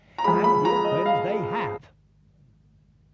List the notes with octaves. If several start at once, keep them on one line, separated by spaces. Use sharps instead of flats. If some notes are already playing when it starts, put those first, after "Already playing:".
A#5
F2 F3 G#3 B5
B5
A#5
D#5
F5